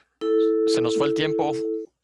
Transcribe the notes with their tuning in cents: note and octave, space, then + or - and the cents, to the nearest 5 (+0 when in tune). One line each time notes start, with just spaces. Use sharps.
E4 -5 A4 +0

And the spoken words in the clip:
Se nos fue el tiempo.